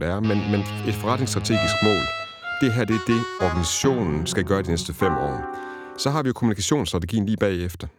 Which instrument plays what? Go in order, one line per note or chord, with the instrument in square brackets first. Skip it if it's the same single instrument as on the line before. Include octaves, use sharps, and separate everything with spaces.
[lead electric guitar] G#2
[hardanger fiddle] E5
[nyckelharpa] F5
[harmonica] F#4
F#4
G#3
C#4
[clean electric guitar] C3 F3 F#3
[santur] C4 D4 F#4 G4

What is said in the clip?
der er, men, men et forretningsstrategisk mål, det her det er det, organisationen skal gøre de næste fem år. Så har vi jo kommunikationsstrategien lige bagefter.